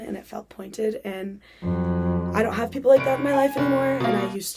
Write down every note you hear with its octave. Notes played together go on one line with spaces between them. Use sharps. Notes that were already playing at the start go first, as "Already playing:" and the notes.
F2 F#3
F1 D7
G#5
F1
B2 A#3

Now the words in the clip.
and it felt pointed and I don't have people like that in my life anymore and I used